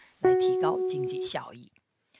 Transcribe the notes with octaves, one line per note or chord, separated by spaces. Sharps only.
F#4